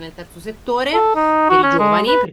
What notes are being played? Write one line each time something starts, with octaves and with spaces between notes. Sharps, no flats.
A4
D#4
F#4
C#4
G#3
B4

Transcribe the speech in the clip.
nel terzo settore per i giovani, per